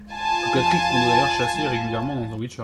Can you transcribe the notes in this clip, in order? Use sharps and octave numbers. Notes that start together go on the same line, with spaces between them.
F4 G#5 A5